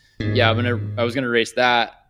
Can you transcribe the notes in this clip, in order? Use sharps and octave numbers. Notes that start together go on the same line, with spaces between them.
G#2